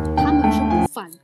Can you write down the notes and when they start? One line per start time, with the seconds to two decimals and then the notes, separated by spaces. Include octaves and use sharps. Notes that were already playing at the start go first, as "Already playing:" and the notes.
Already playing: D#2
0.17 D3 G5
0.44 A3 G5
0.70 F3 G#5